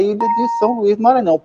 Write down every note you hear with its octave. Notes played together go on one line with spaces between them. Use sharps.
A#5